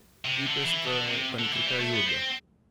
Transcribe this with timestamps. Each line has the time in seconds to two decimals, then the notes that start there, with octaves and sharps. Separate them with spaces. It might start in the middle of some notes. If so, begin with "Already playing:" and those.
0.25 C3
0.45 D3
0.65 E3
0.86 D3
1.05 C3
1.39 D3
1.53 E3
1.66 G3
1.79 A3
1.93 B3
2.06 C4